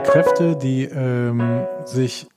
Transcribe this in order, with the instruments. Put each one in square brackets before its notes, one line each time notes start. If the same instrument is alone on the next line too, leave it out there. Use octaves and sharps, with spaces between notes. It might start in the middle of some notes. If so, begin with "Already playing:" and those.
Already playing: [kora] C#3 E3 B3 F#4
[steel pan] C#5
B4
[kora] B3 F#4 C#5 E5